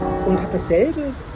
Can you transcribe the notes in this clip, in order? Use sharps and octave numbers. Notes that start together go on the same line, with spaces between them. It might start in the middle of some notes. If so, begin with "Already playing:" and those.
Already playing: F2 D#3 F#3 C#4 F#4
B1